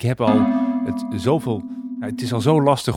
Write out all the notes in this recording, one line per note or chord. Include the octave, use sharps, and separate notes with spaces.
G#3 B3 C4